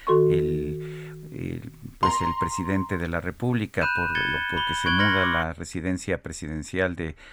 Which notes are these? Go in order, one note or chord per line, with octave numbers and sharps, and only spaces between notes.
D#3 F#4 A4 C6 C#6
A#5 C6
B5 F#6 G6 D#7 E7
G#6 A6 C#7 G7
B5 G7
C#6 F#6 G#6 D7 F#7 G7
C6 F6 G#6 A#6 C#7 F#7
D6